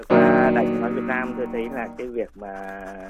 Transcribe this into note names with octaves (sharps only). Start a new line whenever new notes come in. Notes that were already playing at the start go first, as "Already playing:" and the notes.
A#2 D#3 F#3 D4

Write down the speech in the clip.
Qua Đài tiếng nói Việt Nam tôi thấy là cái việc mà